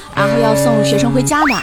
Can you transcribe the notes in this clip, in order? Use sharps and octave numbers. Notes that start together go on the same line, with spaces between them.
C#3 D5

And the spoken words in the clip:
然后要送学生回家呢。